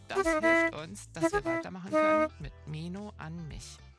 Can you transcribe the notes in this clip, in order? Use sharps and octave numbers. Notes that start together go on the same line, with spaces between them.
G4
E4
D#4
E4
E4
G#4
E4
D#4